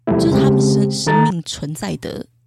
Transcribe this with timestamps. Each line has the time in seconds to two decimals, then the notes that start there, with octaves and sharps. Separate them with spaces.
0.07 E2 C3 F3 G3 A3 E4
0.30 C#3 G#3 C4 G4
1.07 D#3 A4 A#5 A6